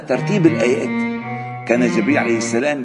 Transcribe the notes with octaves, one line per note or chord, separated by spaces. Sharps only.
D#3
A#2
A#3
B2
F3
A#2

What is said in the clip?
ترتيب الآيات. كان جبريل عليه السلام